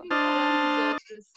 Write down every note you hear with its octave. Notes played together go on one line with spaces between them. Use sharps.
D4 C5 D#5 A5 F6